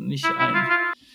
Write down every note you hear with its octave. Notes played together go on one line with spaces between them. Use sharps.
E4
E4
F4
F4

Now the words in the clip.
nicht ein.